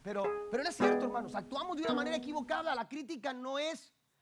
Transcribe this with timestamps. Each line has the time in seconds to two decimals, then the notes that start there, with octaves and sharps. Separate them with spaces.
0.24 G#4
0.80 G#3 B3 G#4 D5 G5
1.85 B3 A#4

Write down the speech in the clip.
Pero, pero es cierto, hermanos, actuamos de una manera equivocada. La crítica no es,